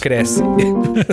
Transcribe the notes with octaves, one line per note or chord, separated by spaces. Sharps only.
A#2
G3 C4 G4
G3
A#3 F4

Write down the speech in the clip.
Cresce.